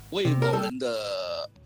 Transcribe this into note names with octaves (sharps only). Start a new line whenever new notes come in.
C3
A#4
G3 A4